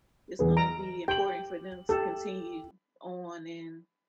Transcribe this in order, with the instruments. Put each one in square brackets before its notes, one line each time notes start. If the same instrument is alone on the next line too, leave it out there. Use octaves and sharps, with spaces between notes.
[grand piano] E2 G#4 B4
[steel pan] A#5 [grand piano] D7
[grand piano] G4 F#7 [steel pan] G5
[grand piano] G4 [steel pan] A4